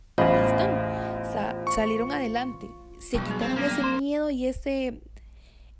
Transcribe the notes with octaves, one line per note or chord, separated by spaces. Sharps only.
A1 E2 F4 C5 D#5 F5 B5
C#6
B1 G2 B2 E3 F#3 G5
B3 G#4
B3 C4
F#3 A#3 D4
D5 G5
C5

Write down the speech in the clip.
Pero ahí están, salieron adelante, se quitaron ese miedo y ese